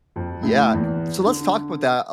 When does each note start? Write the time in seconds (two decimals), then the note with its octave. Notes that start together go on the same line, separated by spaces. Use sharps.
0.16 F2
0.43 A2
0.74 E2
1.26 D3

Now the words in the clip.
Yeah. So let's talk about that.